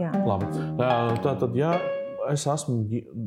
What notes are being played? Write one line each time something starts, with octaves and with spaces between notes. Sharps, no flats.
G3
D#2
G#5
F#2
C#5